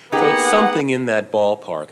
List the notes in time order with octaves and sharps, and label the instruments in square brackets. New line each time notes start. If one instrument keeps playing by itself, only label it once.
[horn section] A#3 G#4 [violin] B3 F#5 [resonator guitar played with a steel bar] D#4 G4